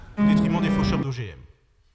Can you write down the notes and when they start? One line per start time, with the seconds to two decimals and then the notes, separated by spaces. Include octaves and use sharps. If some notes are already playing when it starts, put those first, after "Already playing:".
0.17 D#2 C#3 E3 G#3
0.53 G3